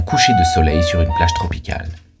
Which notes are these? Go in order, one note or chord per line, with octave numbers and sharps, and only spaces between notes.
F#5
D5
A#5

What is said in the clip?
coucher de soleil sur une plage tropicale.